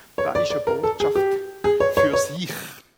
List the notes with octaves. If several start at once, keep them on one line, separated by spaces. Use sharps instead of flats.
C#5
D5
D5
A#4
A4
G#4
G4
G#4
C#5
C#5
C#5